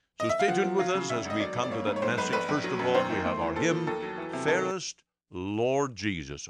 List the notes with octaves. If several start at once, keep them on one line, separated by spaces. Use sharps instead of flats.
D#5
E5
F5
F3 F#5
F3
F#3 F5
C#3
G#1 E5
G#1 D#5
F#3 D5
F2
D5
A#3 C#5
G#2
C#5
B1 C5
B1 B4
A#1 B4
A#1
F#3
F#2
D#2 C5
D#3
A3
E3
A#2 A4
F3
D#2 A4
F#3
E3
C3
D#3 A4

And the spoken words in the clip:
So stay tuned with us as we come to that message. First of all, we have our hymn, Fairest Lord Jesus.